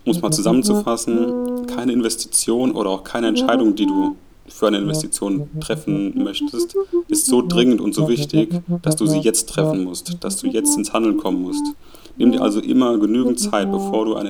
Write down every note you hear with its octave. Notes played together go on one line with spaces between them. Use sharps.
F3
D#3
F3
G#3
G#3
B3
C4
B3
C4
C4
D4
D#3
D3
D#3
D#3
D#3
C4
D4
F4
G4
F4
D#4
C4
F3
D#3
D3
D#3
F3
F3
D#3
D#3
D#3
F3
G3
C4
D4
D#4
D#4
D4
C4
B3
G#3
G3